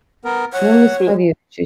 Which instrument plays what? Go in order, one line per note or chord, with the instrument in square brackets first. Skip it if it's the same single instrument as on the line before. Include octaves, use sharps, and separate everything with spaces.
[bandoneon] B3 A#4
[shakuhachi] C#5 [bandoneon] F#5